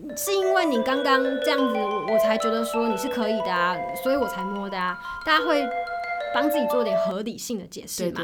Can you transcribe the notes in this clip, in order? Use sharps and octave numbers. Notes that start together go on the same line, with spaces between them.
D5
D6
E5
B5
C5
B4
B4
D5
B4
C6
G5
C6
E5
D5
E6
E6
A5
B4
B4
E5
B5
C5
F5
F5
F6
B5
B5
B5
B5
F6
C6
F6
B4
F5
F5
F6
F5
D5
D5
A5
D6
E5